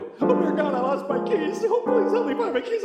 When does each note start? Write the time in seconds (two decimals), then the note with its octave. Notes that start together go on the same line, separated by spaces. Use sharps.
0.21 F3 G3 A3 B3 D4 F#4
1.09 F3 G#3 A#3
1.86 G#3 D4 G4 B4 C5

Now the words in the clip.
Oh, dear God, I lost my keys. Oh, please help me find my keys.